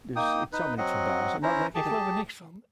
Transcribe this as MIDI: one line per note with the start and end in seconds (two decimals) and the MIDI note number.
0.16 0.43 58
0.16 0.43 63
0.16 0.43 79
0.16 0.43 87
0.52 0.74 63
0.52 0.74 71
0.78 1.37 54
0.78 1.37 60
0.78 1.37 75
0.78 1.37 78
1.43 1.67 61
1.43 1.67 64
1.43 1.67 72
1.43 1.67 82
1.75 2.21 67
1.75 2.21 68
1.75 2.21 81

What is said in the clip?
Dus het zou me niet verbazen. Nou, Ik geloof er niks van.